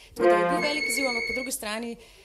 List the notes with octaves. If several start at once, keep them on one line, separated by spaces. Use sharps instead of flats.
F3
C#7